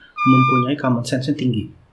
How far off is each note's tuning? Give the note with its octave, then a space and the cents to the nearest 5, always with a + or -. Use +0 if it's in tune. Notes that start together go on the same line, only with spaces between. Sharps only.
D6 +35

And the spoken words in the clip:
mempunyai common sense yang tinggi.